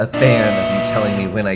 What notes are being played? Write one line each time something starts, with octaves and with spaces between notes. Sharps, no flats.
A#2 B3 D4 D#5 E5